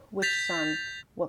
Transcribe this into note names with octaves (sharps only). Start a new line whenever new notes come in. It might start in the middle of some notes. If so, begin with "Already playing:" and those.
G6 A6 B6 F7